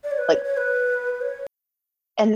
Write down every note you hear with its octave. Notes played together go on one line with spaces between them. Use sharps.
D5
C#5
B4
C#5
C#5
B4
B4
C#5